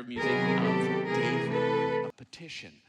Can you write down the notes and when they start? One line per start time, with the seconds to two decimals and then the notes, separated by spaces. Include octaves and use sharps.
0.19 C3 D#3 F#3 B3 G#4 A#4
0.63 G4 A4
1.06 C3 E3 A3 G#4 A#4
1.51 A4 B4